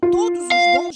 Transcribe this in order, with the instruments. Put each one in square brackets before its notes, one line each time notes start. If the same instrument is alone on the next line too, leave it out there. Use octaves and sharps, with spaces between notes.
[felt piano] F4
[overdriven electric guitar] F5